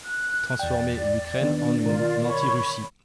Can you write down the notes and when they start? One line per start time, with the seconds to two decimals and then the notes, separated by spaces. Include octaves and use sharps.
0.05 F#6
0.59 E2 D5 G5
1.41 D#3 B3 D4
1.84 B2 D#3 F4 A#4 D5
2.25 C#5 B5 C#6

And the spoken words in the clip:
transformer l'Ukraine en une anti-Russie.